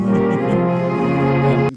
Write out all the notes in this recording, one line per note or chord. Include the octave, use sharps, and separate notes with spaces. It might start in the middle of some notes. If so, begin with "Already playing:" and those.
Already playing: A#2 G3 C#4
G4 A#4
C3 F3 G#3 C4 F4 G#4
F4 G#4
F2 C#3 F3 A#3 C#4